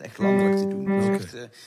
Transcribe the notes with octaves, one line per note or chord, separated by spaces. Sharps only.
G3
G3